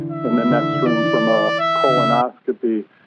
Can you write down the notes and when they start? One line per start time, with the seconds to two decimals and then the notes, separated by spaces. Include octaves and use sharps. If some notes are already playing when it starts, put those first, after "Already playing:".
Already playing: D3 E3
0.11 E5
0.30 A3
0.50 D3
0.60 E3
0.73 D3
0.85 E3 D5
1.04 E3
1.60 E5
1.89 D3
1.97 C#3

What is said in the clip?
in the next room from a colonoscopy